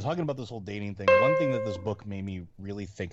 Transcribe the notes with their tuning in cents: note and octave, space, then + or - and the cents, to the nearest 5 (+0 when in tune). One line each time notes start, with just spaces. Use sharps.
C5 +20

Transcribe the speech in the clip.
Talking about this whole dating thing, one thing that this book made me really think